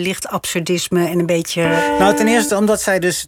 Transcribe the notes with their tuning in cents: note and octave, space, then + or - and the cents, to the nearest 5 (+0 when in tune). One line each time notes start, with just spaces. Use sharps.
D4 +0 B4 -45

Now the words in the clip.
licht absurdisme en een beetje. Nou, ten eerste omdat zij dus.